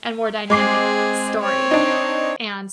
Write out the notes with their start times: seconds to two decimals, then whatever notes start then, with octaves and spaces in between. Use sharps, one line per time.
0.50 G#3 C4 G#4 D6 C7
1.41 C4 C#5
1.71 D4 D#4